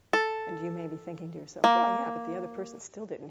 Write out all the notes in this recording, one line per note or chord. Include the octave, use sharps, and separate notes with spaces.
A4
A#3